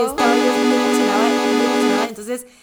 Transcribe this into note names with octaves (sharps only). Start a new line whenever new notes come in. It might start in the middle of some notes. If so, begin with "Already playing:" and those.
B3 D4 G#4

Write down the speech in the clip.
Y estaba yo bien emocionada, bien emocionada. Entonces,